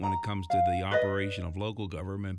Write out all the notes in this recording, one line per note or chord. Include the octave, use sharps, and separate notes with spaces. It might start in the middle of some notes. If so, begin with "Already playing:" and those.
A#5
F5
B4 D5 D#5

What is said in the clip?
when it comes to the operation of local government.